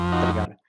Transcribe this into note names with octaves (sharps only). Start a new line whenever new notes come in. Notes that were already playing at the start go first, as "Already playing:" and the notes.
Already playing: F2 F3
D#4 F#4